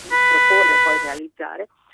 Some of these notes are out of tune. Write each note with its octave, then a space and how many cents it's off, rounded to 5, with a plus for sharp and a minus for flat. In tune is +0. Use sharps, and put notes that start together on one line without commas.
B4 +5